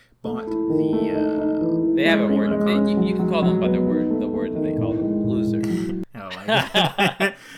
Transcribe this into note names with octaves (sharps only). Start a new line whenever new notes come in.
A3
E4
D#3
A3
D#4
D#4
E3
E3
G#3
C#4
G#3
C#4
F#3
F#3
F#3
B3
D#4
A3
A3
D#3
A2
G#3
A2
A2
F#3